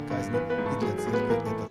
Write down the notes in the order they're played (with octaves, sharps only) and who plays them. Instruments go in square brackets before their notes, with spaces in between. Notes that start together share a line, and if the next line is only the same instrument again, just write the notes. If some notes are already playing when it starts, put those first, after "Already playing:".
Already playing: [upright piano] A#2 D3
G2
E3 B3 B4
B3 B4
G#2
A3 A4
F#3 G#4
G#4
A2
B3 B4
E3 A#3 A#4
A3 A4